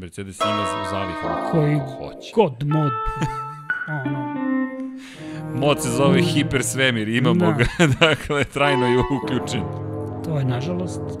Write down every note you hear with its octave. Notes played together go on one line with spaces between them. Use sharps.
D#4 B4 C#5 E5
A1 F2 A2
A4
F#6
D4
C4
A#1 D#3 F3
F#4 A5 B5
F2 G#2 D3